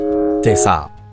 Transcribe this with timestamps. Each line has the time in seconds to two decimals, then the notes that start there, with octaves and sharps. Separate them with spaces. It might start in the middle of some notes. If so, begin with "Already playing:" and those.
Already playing: D#4 G#4 C#5 F5
0.46 F4 G#4 D#5 F#5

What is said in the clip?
てさ、